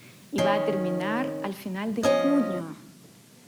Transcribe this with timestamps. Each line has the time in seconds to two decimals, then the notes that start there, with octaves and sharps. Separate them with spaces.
0.38 D#3 C#4
2.03 F3 C#4 D#5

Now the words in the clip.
y va a terminar al final de junio.